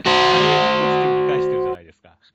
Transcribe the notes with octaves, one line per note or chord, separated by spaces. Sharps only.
F#4 C5